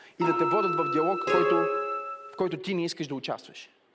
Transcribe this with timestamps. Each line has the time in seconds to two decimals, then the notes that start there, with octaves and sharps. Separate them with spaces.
0.22 F4 A#5 E6
1.27 G#4 C5 C#5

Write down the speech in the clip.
и да те водят в диалог, който, в който ти не искаш да участваш.